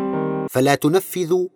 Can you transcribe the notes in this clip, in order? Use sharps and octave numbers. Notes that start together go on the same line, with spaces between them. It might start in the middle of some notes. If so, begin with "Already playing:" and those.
Already playing: G3 C4
D#3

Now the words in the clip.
فلا تنفذ